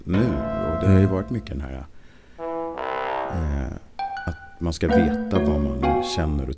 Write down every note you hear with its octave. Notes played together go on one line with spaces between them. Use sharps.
A1 D3 F4 C5 E5
E3
C2
G5
F#6
A3 A#3 B4 F#5 G6
A3 F#4 C#5
B3 F#4 F5 G5 G#5